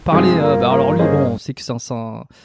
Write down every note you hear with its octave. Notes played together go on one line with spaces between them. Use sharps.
G2 C3 F3 G#3 D#4 G#4
G2 A#3 F4 A#4
A#3 F4 A#4
A#3 C#4 G#4 C5 D#5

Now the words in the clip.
parlé. euh, bah, alors lui, bon, on sait que ça, ça,